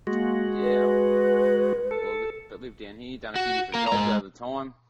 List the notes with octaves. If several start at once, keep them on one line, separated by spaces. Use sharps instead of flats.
G#3 A#3 F#4
B4
A4
F#4
A#3 A#4
G#3 A#5